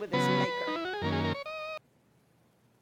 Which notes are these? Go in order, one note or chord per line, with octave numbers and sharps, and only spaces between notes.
C#3 F#3 B3 B4
D#4
E4
F#4
G#4
F#2 D#3 A#3 C#4 A#4
G#4
A#4
C#5
D#5